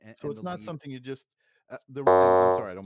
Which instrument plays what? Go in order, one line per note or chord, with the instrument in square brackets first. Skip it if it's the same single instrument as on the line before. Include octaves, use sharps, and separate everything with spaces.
[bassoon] F#2